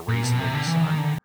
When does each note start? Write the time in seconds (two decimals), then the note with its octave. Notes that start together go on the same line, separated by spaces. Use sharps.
0.09 A#2
0.23 B2
0.38 C3
0.54 D3
0.68 E3
0.83 D#3
0.98 D3